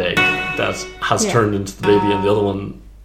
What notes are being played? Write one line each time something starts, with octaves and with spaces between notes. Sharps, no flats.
F#4
F#3